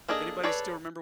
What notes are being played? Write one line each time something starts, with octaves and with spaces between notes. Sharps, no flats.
A#3 D4 G#4 A4 D#5
G#4 A4 B4 C#5 D5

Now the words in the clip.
anybody still remember